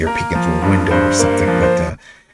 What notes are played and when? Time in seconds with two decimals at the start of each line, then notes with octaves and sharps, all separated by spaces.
0.07 A#3 A#4
0.35 F3
0.62 G2
0.91 G2 C5
1.19 A#3
1.47 F3
1.63 C5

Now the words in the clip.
her peeking through a window or something. But uh,